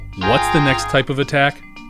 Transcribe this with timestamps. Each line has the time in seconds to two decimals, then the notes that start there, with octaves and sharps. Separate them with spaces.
0.23 F4 G#4 G5 G#5 A#5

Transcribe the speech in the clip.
what's the next type of attack